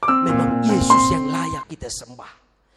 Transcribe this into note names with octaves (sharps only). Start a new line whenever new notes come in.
D6
C4 E6
A#2
A#2
C4
C4 C6